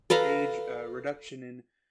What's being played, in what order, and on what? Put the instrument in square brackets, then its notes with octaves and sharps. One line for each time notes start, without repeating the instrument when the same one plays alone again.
[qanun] A4 B4 F5 A#5